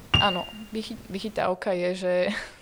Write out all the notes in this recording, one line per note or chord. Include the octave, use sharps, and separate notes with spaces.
F7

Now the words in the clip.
áno, vychy, vychytávka je, že